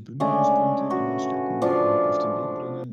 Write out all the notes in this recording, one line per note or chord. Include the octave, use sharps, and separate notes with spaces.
C#3 G#3 A3 D4
F#4 B4
F3 D4 F4